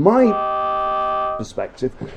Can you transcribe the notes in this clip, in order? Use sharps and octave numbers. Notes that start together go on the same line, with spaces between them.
G4 D#5